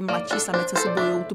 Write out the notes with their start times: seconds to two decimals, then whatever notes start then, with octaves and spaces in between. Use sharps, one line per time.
0.08 A#3 D5
0.31 D4 A4
0.53 D4 C5
0.76 A4 C5
0.86 D5
0.97 D4 E5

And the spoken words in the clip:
mladší samice si bojují tu